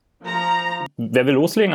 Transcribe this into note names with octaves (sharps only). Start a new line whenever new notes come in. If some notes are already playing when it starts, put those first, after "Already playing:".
F3 A#5